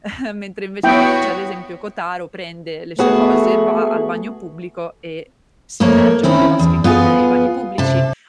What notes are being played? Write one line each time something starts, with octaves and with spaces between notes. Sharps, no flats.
B3 E4 F#4 C#5 G5
A3 B3 F#4 G#4
F2 A3 A#3 A#4 C#5
D#3 C4 C#4 E4
E2
B3 F4 G#4
C3 A5